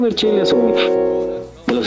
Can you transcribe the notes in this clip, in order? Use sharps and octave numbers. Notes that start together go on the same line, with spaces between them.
F#3 C4 E4 F#4 A#4 C#5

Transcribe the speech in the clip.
ver chiles o de los